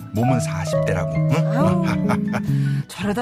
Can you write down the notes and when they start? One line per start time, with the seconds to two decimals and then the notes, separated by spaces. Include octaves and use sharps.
0.23 F#5
0.28 D#3 E5
0.67 D#5
0.73 D#3 C#5
1.16 D#3
1.60 F#3
2.04 G#3
2.48 C#3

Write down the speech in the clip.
몸은 40대라고. 응? 아우, 저러다